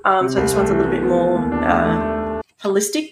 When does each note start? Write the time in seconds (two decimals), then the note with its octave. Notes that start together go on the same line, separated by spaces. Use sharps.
0.21 C3
0.37 C2
0.54 A3
0.70 E3
0.86 B3
1.03 B3
1.19 B3
1.35 D#2
1.52 D4
1.68 A3
1.84 A3
2.01 A3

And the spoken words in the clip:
Um, so this one's a little bit more uh, holistic,